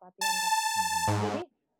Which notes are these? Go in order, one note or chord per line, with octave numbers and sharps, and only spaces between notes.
A5
G#2